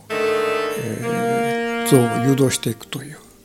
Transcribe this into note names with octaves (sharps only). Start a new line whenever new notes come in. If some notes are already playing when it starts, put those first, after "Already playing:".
D3 D#3 G#3 A3
A#3